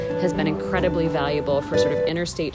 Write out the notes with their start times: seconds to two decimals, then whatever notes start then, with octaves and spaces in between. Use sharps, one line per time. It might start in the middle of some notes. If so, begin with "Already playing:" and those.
Already playing: E3 C#5
0.10 D4
0.34 G3
0.57 E3
0.81 D4
1.04 E3
1.27 D4
1.51 D4
1.74 E3 B4 D5